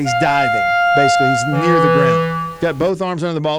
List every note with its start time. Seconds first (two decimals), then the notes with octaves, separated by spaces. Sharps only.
0.06 F5
1.52 E3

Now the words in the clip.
He's diving. Basically, he's near the ground. He's got both arms under the ball.